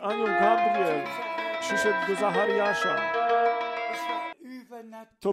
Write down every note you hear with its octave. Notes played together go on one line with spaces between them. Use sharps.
G#4
F4
C5
F4
C#4
F4
E4
E4
E4
E4
C4
E4
E4
C4
A#4
E5
G#5
E5
E4
A#3
A#3
E4
E4
F5
E4
E4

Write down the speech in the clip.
anioł Gabriel przyszedł do Zachariasza, to